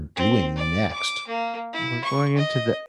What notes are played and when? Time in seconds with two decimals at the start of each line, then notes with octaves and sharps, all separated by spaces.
0.16 C4
0.56 D5
0.92 D6
1.27 A#3
1.73 E4
2.04 C#6
2.37 D#5